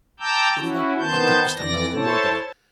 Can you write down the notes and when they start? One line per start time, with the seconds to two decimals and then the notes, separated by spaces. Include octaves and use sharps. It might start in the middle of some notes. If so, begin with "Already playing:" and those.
0.20 G5 A5 A#5 D6 E6 G6
0.59 C#4 E4 F#4
0.99 D#3 B3 C5 A5 G6
1.55 F2 E3 D5 A#6
1.95 E4 A4 C5 C#5 A5